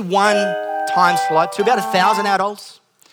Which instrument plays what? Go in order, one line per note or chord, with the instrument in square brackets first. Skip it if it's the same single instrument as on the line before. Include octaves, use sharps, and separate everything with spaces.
[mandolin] D#4 G#4 F#5
[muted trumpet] G5
[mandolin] B4 D5
[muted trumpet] A3 [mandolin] G5
[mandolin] A5 C6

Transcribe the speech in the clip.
one time slot to about a thousand adults,